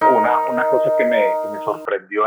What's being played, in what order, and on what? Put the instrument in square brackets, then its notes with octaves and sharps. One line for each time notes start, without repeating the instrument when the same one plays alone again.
[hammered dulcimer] D#4 A#4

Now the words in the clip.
una, una cosa que me, que me sorprendió